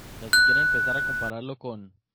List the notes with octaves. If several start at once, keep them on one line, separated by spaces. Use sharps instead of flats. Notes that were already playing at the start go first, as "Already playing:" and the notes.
F#6